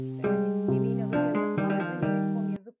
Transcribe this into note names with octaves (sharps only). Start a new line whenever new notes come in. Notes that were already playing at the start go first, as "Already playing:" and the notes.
Already playing: C3
G3 G#3
C3
F3 D4
G#3
D#3 G3
G3
F3
D#3 G3